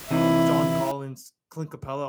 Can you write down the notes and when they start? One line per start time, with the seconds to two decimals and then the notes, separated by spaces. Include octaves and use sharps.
0.11 C3 E3 D#4 E4